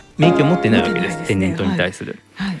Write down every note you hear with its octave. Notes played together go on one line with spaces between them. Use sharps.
G#3 C#4 D#4 F4
A#4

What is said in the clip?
免疫を持ってないわけです、ね、天然痘に対する。